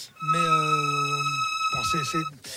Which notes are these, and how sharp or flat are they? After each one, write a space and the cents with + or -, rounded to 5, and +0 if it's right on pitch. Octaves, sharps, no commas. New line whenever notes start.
E6 -40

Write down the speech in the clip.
mais bon, c'est-